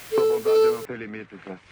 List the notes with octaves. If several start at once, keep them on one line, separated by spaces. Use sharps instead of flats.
A4
A4